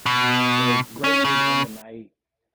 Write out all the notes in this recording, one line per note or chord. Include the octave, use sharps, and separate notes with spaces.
B2
C#4
C#3